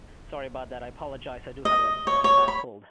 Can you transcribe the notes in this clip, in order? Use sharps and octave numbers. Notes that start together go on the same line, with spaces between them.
D#5
C#5
C#5
B5